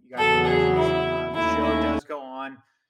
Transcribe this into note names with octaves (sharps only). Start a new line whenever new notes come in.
E2 C#3 F#3 B3 A4
G#4
E4
D#2 D#3 A3 C#4 E4
E4